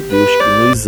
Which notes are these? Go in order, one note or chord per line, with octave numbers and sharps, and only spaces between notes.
B4
D5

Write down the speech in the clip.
Deus que nos